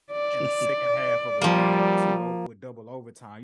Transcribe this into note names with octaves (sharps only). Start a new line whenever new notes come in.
D5
F3 G3 A#3